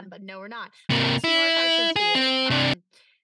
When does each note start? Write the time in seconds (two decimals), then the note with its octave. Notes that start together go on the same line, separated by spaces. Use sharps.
0.90 C3 A#3
1.24 E4
1.96 G#4
2.15 C4
2.50 C3 D4